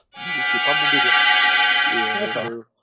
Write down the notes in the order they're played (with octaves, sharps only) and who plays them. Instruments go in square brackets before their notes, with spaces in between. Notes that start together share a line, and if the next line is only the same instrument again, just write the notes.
[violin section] F#5 G#5 D6 F6 G6 B6